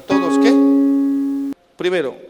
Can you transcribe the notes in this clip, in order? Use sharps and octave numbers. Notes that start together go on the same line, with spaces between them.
C#4 G#4